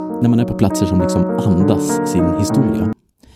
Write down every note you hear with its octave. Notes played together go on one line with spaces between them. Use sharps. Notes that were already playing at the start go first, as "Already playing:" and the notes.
Already playing: F#3 D#4
A#3
F#3
D#4
F#3
A#3
D3
A#3
D#4
A2